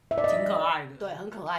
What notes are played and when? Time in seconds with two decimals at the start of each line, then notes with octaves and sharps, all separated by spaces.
0.11 E5
0.18 D5
0.24 D#5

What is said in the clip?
挺可爱的，对，很可爱。